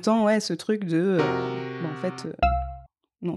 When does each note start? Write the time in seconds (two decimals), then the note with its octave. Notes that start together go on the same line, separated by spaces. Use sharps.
1.19 C3 F#4 A#4
2.42 C2 F5 E6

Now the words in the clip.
temps, ouais, ce truc de, euh, bah en fait, non,